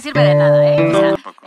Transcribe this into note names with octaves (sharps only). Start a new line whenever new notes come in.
D3
E3
G3